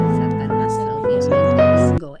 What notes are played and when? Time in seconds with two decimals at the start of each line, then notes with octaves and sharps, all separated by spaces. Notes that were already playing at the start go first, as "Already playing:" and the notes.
Already playing: A1 A2 E3 G#3 B3 A4
0.50 A4
1.04 F#2 C#3 F#3 B3 B4
1.32 C#5
1.58 D#5